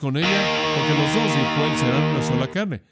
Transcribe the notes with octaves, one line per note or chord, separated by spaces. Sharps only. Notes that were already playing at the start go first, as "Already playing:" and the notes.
D#2 D#3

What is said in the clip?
con ella? Porque los dos, dijo él, serán una sola carne.